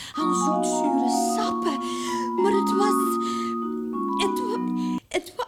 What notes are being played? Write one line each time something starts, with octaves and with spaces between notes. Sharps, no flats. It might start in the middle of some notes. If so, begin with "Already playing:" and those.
D#6
F#3 A#3 F4 C#6
D#6
G#5
D#5
B3 D#4 F#4 F5
A#5
A#3 C#4 F4 G#5
F#5
A#3 D#4 F#4 F5
D#6
A#3 F4 C#6
B3 F4
A#3 F4 B5
G#3 C#4 F4 A#5
D#6
A#3 C#4 F#4 D#6
C#6
D#6
A#3 F4
A#3 F4
A#3 D#4 F#4
G#3 C#4 F4 C#6
B5
B3 D#4 F#4
F#3 B3 D#4